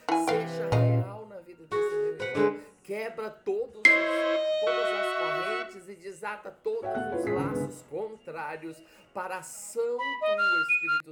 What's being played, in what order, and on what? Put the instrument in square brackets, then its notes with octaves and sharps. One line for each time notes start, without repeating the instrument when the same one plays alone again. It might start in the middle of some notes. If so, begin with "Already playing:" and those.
[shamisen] E3 G#5
[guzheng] C3 E3 B4 [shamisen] F5 G5
[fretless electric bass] A#2 C#4 [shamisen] C#3 D#5 [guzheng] C4 F5
[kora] F#4 [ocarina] G#4
[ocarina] G#4
[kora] B4 F#5 [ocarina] C5
[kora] D3 G#3 B4 [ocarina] A4
[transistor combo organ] E4 C5 C#5 [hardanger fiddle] D#5 [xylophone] C7
[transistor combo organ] F#4 E5 C#6
[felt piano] F#4 C#5 E5 F#5 G5
E1 A3 A4 F#5 F#6
E4 F4 B4 C#5
A1 A#2 G#3 G#4 B6
C#2 G2 D#3 C#4 C5
F#1 D3 G#3 B3
[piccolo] B5
D#5
F6
D#7
F6